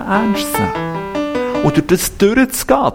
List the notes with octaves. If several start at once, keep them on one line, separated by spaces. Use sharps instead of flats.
G3
D4
A4
E3
G3
D4
B3
D4